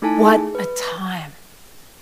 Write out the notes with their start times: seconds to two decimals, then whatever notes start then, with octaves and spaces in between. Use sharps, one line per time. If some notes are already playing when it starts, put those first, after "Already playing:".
0.02 A3 D#4 E4 A4 G#5 A5
0.19 G#4
0.55 B4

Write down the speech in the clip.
What a time.